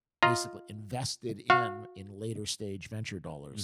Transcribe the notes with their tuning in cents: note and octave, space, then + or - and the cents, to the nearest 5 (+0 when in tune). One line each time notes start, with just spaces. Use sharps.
F4 +0 D#5 +0 A#5 +10
F#4 -30 F5 +0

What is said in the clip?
basically invested in in later stage venture dollars.